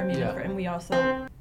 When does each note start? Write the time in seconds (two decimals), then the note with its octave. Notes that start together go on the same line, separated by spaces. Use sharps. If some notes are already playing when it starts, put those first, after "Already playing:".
Already playing: C4
0.92 C4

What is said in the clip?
I mean Yeah. for, and we also